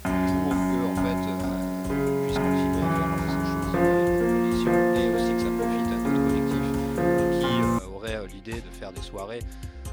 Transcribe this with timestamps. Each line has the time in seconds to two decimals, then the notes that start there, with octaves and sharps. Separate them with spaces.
0.05 F#2
0.51 F#2
0.98 F#2
1.44 F#2
1.90 C#3
2.36 F#2
2.82 E3
3.28 F#2
3.74 F3
4.20 A#3
4.67 F3
5.13 A#3
5.59 A#3
6.05 C#3
6.51 C#3
6.98 F3
7.44 A#2